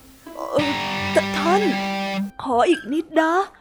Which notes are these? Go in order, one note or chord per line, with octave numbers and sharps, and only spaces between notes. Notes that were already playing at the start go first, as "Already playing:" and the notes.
G3 A#5